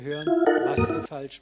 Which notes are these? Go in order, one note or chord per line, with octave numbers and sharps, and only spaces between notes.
G#6
E4 F4
D#4 F4 A4 A#4 F#5
F#4
E2 G#2 A#3 F#4 A#4 D#6
E4